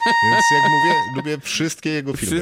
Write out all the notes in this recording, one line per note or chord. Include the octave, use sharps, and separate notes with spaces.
A#5